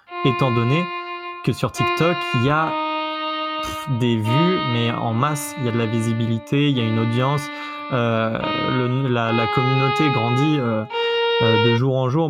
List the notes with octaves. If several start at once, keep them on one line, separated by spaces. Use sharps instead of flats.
F4
F4
D#4
D#4
D4
D4
D#4
G#4
A#4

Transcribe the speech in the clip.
étant donné que sur TikTok, il y a des vues, mais en masse, il y a de la visibilité, il y a une audience, euh, le- la, la communauté grandit euh, euh, de jour en jour.